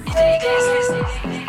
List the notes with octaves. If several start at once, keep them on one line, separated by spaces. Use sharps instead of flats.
E5
B4